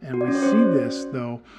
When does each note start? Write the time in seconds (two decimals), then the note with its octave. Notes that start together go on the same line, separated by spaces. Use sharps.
0.14 F#4
0.21 D5
0.28 C#4
0.35 C#5
0.42 C5